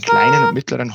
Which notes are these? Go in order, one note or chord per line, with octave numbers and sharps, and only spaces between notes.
A#4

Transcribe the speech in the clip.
kleinen und mittleren